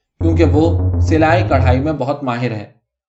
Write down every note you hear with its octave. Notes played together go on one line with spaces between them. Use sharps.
F#2
F2
F#2
G#2
F#2
F#2
F2
F#2
G#2
A2
G#2
F2
F2